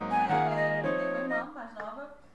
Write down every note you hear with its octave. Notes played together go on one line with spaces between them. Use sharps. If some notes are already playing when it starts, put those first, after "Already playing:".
Already playing: G#2 F#3 A#3 D#4
G#5
D#3 A#3 F4 G#4 F#5
F5
D#5
F3 C4 D#4 C#5
D#5